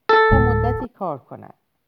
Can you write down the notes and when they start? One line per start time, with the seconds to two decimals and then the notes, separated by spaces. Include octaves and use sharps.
0.09 A4
0.31 D1 A2 G#3